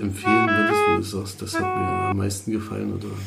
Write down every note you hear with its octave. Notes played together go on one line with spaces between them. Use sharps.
F#4
E4
G#4
E4
F#4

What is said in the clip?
empfehlen würdest, wo du sagst, das hat mir am meisten gefallen oder